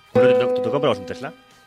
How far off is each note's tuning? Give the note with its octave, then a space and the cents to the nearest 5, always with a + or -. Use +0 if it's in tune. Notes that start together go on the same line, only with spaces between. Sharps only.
B3 +30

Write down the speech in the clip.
Julio, ¿tú, tú te comprabas un Tesla?